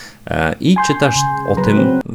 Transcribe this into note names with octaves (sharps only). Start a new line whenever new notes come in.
G#5 C6 G6
C#3
F#3 B4 A#5
C4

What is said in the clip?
e, i czytasz o tym,